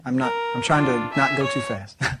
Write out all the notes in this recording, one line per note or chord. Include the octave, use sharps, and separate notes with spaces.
A#4
D4 F4
E5 G#5
C#5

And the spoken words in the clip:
I'm not. I'm trying to not go too fast.